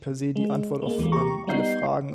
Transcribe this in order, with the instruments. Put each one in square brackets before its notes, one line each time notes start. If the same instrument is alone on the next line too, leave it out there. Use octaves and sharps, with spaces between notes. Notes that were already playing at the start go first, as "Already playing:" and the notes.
[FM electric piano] G#3
G#3 A#3
D#2 E3 G#3 A#3
G4 A#5 C#6
G3 B3 D#4 G6 C7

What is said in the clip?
per se die Antwort auf ähm, alle Fragen